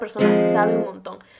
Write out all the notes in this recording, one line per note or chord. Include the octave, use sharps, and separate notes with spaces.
D#3 F3 G#3 C4 C5